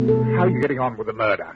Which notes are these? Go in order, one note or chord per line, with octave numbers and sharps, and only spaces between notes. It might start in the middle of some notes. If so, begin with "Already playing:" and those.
Already playing: B2 A3
A4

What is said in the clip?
how are you getting on with the murder?